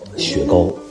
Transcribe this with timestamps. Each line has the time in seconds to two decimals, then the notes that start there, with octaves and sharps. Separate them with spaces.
0.18 E3
0.30 C#4
0.46 D4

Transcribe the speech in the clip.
雪糕，